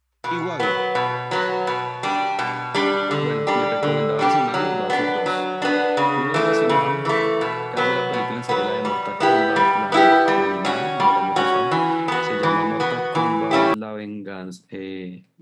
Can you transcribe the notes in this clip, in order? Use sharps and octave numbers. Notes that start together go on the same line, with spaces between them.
B2
F#3 B3
B2
F#3 B3
B2
G3 D4
B2
G3 D4
D3
G3 D4 G4
D3
G3 D4 G4
F#3
B3 D4
F#3
B3 D4
C#3
E3 A3
C#3
E3 A3
B2
F#3 B3
B2
F#3 B3
G3
B3 E4 G4
G3
B3 E4 G4
G3
C#4 F#4
G3
C#4 F#4
E3
B3 F#4
E3
B3 F#4
E3
G3 C#4 E4 G4